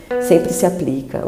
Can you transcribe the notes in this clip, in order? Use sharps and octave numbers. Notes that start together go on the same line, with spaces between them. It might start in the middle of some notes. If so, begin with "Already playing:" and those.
B3